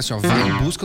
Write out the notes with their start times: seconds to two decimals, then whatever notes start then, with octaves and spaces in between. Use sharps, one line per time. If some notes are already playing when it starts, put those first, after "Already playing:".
0.24 F3
0.29 A#2
0.35 B2
0.41 G2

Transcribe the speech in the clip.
assim, ó, vai em busca